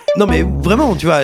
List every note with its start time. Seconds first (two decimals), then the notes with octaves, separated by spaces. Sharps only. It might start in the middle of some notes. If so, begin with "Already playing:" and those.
0.08 D5
0.29 C#2 B3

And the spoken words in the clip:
non mais vraiment, tu vois.